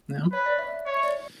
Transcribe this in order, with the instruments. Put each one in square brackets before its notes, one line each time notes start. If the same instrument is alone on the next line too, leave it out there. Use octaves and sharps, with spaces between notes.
[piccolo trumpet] B4 [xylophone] C#5
[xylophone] D5
E5
[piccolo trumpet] C#5 [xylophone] E5
[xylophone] D5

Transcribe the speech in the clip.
Ja?